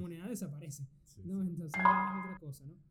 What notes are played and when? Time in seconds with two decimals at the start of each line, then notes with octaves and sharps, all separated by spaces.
1.74 C7
1.79 G#6
1.85 C6
1.91 D#6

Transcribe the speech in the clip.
moneda desaparece, Sí, ¿no? Entonces ya es otra cosa, ¿no?